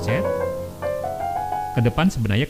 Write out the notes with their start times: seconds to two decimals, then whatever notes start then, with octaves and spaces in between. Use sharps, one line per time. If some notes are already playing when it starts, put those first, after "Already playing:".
Already playing: F#1 F2 C#3
0.08 C5
0.24 B4 C#5
0.40 C5
0.82 C5 D5
1.04 E5 F#5
1.20 F5 G5
1.35 F#5 G#5
1.52 F#5 G#5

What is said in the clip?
chat. Ke depan sebenarnya